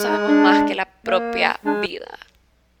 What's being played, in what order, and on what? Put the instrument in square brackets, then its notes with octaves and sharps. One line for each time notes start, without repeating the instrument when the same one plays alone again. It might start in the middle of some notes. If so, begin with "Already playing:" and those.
Already playing: [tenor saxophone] G#3
[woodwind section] D#4
D4
[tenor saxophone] A#3
[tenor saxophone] G#3 [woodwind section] D4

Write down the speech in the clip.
sabemos más que la propia vida.